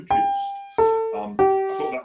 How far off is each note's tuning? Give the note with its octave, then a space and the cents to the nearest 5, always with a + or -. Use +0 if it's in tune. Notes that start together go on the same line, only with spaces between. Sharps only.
G5 +25
A4 +25
G4 -25